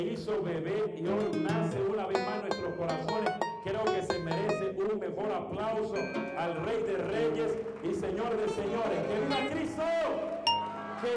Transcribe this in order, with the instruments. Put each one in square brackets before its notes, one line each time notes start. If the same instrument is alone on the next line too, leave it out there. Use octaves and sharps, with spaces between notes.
[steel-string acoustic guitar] G#2
F5
D#4
E3
B2
[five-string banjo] B3
C5
C4
A#4
F#5
A#5
F#4
C5
A#4
D#5
[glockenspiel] G6 D7 D#7
[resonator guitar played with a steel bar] F#3 C#4 [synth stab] A3 F4 F5
[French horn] D#3
[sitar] A4
A#2
G2
C3
E3
G#4
[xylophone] A#5